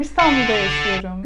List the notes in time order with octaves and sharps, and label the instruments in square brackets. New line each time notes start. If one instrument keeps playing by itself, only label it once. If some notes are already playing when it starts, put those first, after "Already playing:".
[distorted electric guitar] A4 F#5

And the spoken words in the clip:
İstanbul'da yaşıyorum.